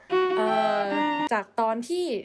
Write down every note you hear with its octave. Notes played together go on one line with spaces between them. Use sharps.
F#4
E5 G5
D4 A#5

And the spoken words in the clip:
เอ่อจากตอนที่